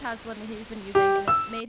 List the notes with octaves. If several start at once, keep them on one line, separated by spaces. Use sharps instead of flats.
G4
E6